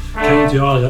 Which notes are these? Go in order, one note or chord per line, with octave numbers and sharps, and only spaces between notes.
D3 A3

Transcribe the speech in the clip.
kan inte göra